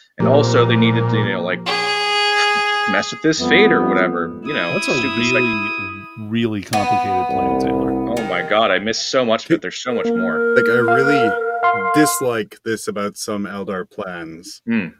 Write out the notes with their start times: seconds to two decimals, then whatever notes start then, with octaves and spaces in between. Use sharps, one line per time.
0.20 A#2 F3 G4 C5
1.66 G#4
3.39 F2 E3 G3 B3
4.46 E4 D#6
6.73 B3
7.29 C2
8.17 D#3
9.87 A#4
10.05 A#3
10.88 F5
11.63 F5 C6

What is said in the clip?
and also they needed to, you know, like mess with this fate or whatever, you know. That's a stupid psych- really, really complicated plan, Taylor. oh my god, I missed so much but. There's so much more. like I really dislike this about some Eldar plans, Hmm.